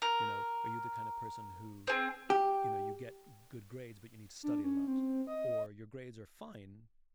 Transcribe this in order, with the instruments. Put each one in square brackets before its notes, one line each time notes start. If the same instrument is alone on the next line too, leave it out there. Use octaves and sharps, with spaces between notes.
[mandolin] A#4
C4 G#4
[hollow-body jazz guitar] G4
[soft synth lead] D4
C#4
C4
D#5